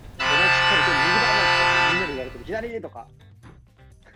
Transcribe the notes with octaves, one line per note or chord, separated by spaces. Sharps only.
C3 F3 A5 B5 E6 F#6